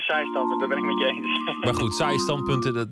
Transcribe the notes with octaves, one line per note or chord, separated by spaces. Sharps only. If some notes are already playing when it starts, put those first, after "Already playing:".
A#3 D4 F4 C6
A#5
A5
A#5
G3 A#3 D4 F4 C6
D6
A#5
C6
A#3 D#4
C6
D6
A3 D4 F4 D#6
D6
C6
A#5
G3 C4 F4 C6
D#6
D#6
A#3 F4 D6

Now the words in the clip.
saai standpunt, daar ben ik met je eens. Maar goed, saaie standpunten,